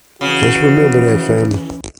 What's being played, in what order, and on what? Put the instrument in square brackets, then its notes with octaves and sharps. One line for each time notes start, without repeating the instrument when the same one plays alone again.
[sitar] C#3 [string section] E3 [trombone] F#4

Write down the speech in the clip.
Just remember that family.